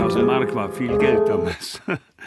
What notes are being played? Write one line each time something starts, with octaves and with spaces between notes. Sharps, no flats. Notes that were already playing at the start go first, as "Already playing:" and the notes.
Already playing: E3 F3 G3
G#3
G#3
A3
G#3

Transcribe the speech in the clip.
30.000 ja. Mark war viel Geld damals.